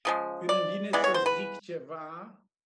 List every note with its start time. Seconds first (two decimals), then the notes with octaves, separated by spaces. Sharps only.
0.05 C#3 F3 G#3
0.49 D5
0.93 E3 G#3 B3 D5
1.04 C#5
1.14 C5
1.26 B4